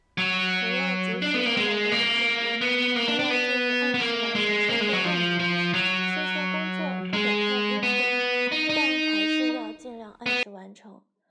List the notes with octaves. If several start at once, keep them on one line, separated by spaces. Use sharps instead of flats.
F#3
D4
B3
A#3
G#3
A#3
B3
A#3
D4
D4
B3
B3
A#3
G#3
A#3
G#3
F#3
F3
F3
F#3
G#3
B3
D#4
D#4
B3